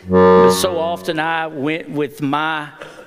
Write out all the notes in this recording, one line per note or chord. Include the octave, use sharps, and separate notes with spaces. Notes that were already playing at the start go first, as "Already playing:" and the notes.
F#2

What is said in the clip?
But so often I went with my